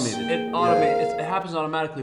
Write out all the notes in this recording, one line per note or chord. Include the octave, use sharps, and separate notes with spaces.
A#3 G5
G#4
G#4
G#4 F5
A#4
C5
A#4
A#4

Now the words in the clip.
automated. It Yeah. automate. It, it happens automatically.